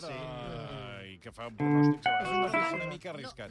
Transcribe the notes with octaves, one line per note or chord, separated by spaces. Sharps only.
D3
F#5
F#4
E4
C5